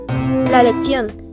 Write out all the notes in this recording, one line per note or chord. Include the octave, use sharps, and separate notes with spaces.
C3
E4